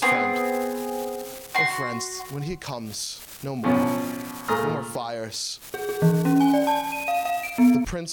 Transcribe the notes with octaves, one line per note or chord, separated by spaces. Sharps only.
B3 C4 G#4
F#4 C6
A1 B2 F3 C#4
A#2 A3 G#4 A#5 D#6 F6
G#4
G#4
E3
C#4
G#5
D5
A5
D#7
F5
F5
D7
B3